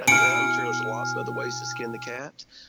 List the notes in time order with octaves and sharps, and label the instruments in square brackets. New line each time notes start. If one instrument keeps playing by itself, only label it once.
[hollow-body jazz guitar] B2 E4 [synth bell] G#5 F6 [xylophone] C#7 D7